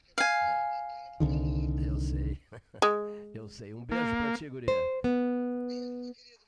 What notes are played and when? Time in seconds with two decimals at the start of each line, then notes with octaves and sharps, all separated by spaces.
0.18 F5 G#5
1.20 C2 D3 D#3
2.82 G#3
3.91 A#3
4.68 C5
5.04 B3